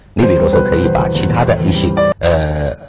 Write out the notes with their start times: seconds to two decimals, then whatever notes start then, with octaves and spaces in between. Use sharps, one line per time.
0.22 E2 C5
0.38 G3
0.53 B2 B4
0.69 G3
0.83 E2 C5
0.99 E2
1.14 E2
1.29 E2
1.45 A2
1.60 E3
1.75 G3
1.90 G3
1.97 D5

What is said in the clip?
你比如说，可以把其他的一些呃